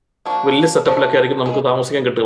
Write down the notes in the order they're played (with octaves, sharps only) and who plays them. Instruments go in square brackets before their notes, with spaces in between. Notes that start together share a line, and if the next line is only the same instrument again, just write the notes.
[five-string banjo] F3 A#3 D4 F#4
[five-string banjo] A3 D4 F#4 A4 [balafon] C5
[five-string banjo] E3 G#3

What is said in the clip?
വലിയ സെറ്റപ്പിലൊക്കെ ആയിരിക്കും നമുക്ക് താമസിക്കാൻ കിട്ടുക.